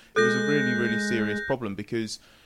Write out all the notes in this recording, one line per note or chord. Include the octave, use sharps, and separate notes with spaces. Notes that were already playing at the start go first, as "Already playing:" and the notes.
G#3 A4 F#6 G6 A#6